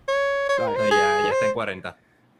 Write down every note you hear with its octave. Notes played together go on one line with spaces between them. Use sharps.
C#5
C#5
C5
A#4
C5
G#4
C5